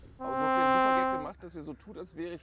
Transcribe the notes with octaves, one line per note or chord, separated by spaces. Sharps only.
C4